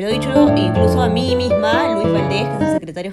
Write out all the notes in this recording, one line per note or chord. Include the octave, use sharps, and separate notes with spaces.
D2
D4
A2
F2
B4
D5
E4
E3
C#3
D#4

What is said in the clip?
lo ha dicho incluso a mí misma, Luis Valdés, que es el secretario